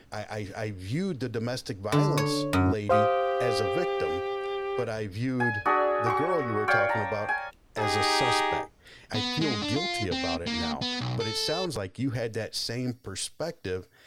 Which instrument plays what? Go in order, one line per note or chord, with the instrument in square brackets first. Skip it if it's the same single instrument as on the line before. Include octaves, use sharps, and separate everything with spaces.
[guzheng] D3
C#5
F#2
[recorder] G4 [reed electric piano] C5 F5 D#6
[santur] G#5
D4 F#4 G#4 E5
F#4 C#6
C#5 D5 F5 G5
A5 A#5
G#5
[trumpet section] D#4 G4 G#4 A#5
[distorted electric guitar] B3
G#3
D4
F4
C4
A#3
B3
B1
A4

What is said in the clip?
I, I, I viewed the domestic violence lady as a victim, but I viewed the girl you were talking about as a suspect. I feel guilty about it now, but it sounds like you had that same perspective,